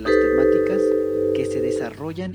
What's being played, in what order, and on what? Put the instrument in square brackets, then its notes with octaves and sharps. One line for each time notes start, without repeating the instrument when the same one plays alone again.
[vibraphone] D#4 G4 A4 B4 C5